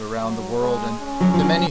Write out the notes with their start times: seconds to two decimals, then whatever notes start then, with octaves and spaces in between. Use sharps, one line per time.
0.21 F#3
0.60 G#3
1.00 C#4
1.20 D3 F#3
1.34 F3
1.40 D3 F#3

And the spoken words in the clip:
around the world, and the many